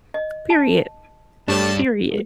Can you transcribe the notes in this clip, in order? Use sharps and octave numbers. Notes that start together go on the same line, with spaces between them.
D#5
A5
G2 A3 D4 G4 G#4 C#5 A5